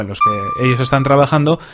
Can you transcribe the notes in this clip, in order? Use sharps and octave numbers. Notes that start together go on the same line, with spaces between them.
D6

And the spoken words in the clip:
en los que ellos están trabajando,